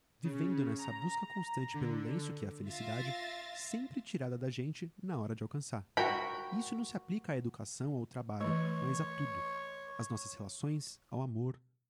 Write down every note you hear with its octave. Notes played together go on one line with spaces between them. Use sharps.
C#3
A#5
D3
F4 E5 F5 A6 A#6
F#4 A#4 G5 B5
E3 A3 C#5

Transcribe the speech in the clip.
vivendo nessa busca constante pelo lenço que é a felicidade, sempre tirada da gente na hora de alcançar. Isso não se aplica à educação ou ao trabalho, mas a tudo. Às nossas relações, ao amor,